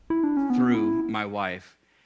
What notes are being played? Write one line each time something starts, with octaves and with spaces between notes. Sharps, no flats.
E4
D4
C#4
B3
E4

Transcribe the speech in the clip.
through my wife,